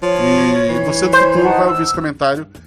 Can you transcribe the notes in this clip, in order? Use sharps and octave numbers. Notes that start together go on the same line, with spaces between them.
F3 C#5
E3
C5
D#4 F#5 A5
E6